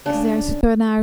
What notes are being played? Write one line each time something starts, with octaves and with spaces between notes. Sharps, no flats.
C#3 D4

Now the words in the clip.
quiser se tornar